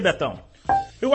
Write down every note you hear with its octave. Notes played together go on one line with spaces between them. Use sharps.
G5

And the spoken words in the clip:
Betão? Eu